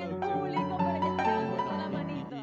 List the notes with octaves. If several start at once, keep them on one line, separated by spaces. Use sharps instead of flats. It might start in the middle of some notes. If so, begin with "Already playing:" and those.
Already playing: F#2
F#3
G5
D3
F#2 B5
F#2 A5
F#3 B5
G5
A3 A5
F#3
B5
G2
A1